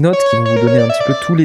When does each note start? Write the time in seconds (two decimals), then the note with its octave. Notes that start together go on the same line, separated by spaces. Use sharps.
0.13 C#5
0.46 C#5
0.56 A#4
0.67 C#5
0.78 D5
0.90 E5
1.00 D5
1.11 D5